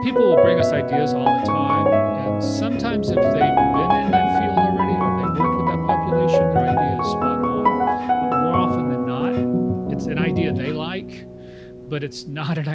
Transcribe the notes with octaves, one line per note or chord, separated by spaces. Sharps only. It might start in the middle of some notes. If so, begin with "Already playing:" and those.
Already playing: B3 B5
B3
B4
B3
E5
C#5
B2
B2 E5
B2
B3 F#5
B3
C#4 G#5
G#2
C#6
C#4
C#6
G#2
C#5
G#2 E5
G#2
G#2
C#4
C#4
C#2
G#3
B2
C#5
C#2 E5
C#2 F#5
C#2 G#5
G#3 C#6
C#4 G#5
F#2
F#5
F#2
F#5
F#2
F#3 G#5
F#2
B5
F#3
C#6
F#2
E2 E6
B3 B5 C#6
E2
B5
E2
E2 G#5
E2
B4
E2
C#5
E2
B2 F#5
B2 F#5
G#5
B2
C#6
G#3
B3 E6
B3
C#6
G#3
B5
B3
F#5
B3 G#5
B3 F#5
B3
E6
B3
B2 C#6
B2
B3
B3
B3
B2
F#3
B2
C#2
B3
F#3
B2
B2